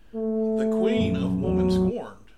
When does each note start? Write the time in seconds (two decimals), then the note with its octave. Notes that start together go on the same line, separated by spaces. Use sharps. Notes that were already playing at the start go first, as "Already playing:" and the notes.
0.15 A3
0.97 A#1 F#2
1.43 A1 E2 F#3